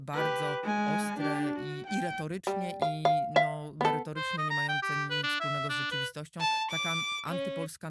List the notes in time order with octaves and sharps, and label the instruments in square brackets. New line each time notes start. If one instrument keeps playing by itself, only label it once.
[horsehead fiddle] G4 B4
G#3 G#5
D4 G4
F#4
G5
[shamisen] G3
F5
F5
E5 F5
B3 A4
[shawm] C5
D#5
A#5
G5
G4
B4
D4
E5
D4
B4
[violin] A5
D6
C#4